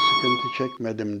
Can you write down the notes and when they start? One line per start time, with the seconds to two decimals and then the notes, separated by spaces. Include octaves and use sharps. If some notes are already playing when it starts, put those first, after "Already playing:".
Already playing: C#6